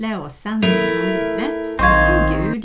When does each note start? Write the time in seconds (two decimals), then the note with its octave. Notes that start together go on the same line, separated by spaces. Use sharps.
0.62 A3 E4 A#4 F7
1.79 A#1 D#3 C4 D#5 F5 C6 C#6 G#6